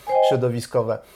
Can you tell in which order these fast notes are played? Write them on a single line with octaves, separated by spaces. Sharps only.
G#5 C5 G5 D#5